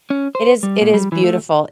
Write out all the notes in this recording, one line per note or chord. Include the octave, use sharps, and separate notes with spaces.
C#4
C5
G3
A#2
G3
E3
A3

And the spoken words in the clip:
it is it is beautiful.